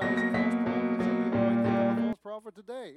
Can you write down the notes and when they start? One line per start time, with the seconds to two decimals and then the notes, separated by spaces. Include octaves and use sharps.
0.01 B2 F#3 A#3 A#6
0.17 A#6
0.34 B2 F#3 A#3 B6
0.66 B2 F#3 A#3
0.99 B2 F#3 A#3
1.32 A#2 G3 A#3
1.64 A#2 G3 A#3
1.97 A#3